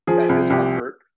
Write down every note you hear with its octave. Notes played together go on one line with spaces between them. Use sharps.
F3 G#4
C2
C2 G4